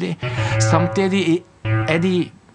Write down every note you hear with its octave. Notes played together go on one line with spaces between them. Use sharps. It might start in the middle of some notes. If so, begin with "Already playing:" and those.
B2
A2
A2
A2